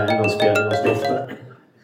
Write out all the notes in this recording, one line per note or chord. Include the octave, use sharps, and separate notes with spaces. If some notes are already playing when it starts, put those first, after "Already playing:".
Already playing: F6
D#5 G5
G#4
D#5 G5
G#4 F6
C#5 F5
G#4
C#5 F5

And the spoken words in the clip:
ganske, ganske, ofte.